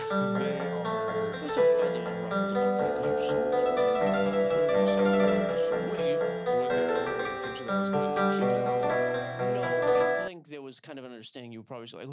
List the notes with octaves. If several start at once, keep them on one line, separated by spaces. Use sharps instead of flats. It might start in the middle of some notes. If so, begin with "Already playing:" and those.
Already playing: A4
G3
F2
F2
A3
F2
C4
A4
E3 B4
F2
F2
G3
B3
D2
D2
D2
B3
E5
B3 D5
E5
G2
E5
F5
E3
E5
E3 E5
D5
G2
D5
G2
F5
E5
D5
F2 E5
E3
F2
E3
F2
B3
E2 C5
A4
C4
G4
C4
G4
C4
G3
D3
G3 G4
B2
B2
D4
B2 E4
C4
B2
E3 E4
D4
B3
D4
E4